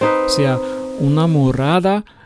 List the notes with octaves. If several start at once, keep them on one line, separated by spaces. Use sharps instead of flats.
C4 D#4 B4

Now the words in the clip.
o sea, una morada